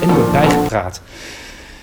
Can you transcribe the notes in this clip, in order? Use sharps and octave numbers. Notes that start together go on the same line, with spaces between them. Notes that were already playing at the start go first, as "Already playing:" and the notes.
Already playing: F3
A#2 D#3
F3
D3 C4